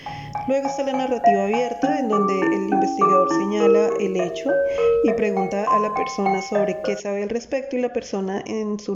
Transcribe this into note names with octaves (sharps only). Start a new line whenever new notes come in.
G#5
G#5
G#5
G#5
F5
G#5
C#4
G#4
E4
C#4
G#4
E4
A#4
G4
E5
C#5
A#4
E5
G5
C6
G5
G5
D#5
C5